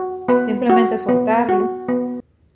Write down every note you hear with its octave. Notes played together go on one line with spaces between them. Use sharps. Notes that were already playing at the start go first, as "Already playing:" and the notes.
Already playing: F#4
B3 B4
F#4
B3
F#4
B3